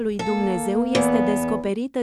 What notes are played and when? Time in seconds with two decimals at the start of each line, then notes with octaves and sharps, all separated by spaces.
0.19 A#3 A4
0.95 E2 B3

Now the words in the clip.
lui Dumnezeu este descoperită